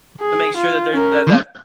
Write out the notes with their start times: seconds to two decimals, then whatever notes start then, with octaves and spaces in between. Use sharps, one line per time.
0.21 G#4
0.57 F4
0.93 C#4 A#4